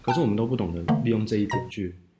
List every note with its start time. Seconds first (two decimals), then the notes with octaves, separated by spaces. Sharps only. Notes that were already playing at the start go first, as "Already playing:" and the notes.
0.08 G5 A5 F#6
0.88 D3 E3 A3 A#3
1.50 B2 A#5 A#6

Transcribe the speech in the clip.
可是我们都不懂得利用这一点去，